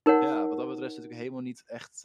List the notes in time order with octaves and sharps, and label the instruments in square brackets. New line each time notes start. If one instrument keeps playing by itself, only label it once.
[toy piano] D#4 A#4 C#5 F#5